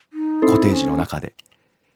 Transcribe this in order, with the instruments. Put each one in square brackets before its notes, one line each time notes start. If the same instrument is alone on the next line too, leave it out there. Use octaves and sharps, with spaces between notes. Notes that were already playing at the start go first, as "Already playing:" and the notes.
[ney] D#4
[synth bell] C4 D#4 A4 C5 [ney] E4
[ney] C#4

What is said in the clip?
コテージの中で